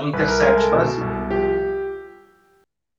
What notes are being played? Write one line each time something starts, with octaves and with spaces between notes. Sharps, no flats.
C2 B4
A#4
G#3 A#4
A4
B2
C2
F3 G4